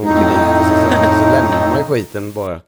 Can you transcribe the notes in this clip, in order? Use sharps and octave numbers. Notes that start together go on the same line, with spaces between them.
F2 A2 D#4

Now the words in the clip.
åker Mm. dit och sen, så, liksom, sen lämnar man ju skiten bara